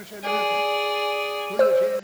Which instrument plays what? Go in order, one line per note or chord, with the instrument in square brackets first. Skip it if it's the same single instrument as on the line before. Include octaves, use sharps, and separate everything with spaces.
[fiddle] G#4 D5
[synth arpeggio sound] C5 E6